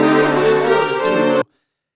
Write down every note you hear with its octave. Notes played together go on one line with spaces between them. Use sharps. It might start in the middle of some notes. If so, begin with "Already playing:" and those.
Already playing: D3 A3 C4 D#4 G4
F#4 A4
G4 A#4
F#3 A#3 D4 A4 C5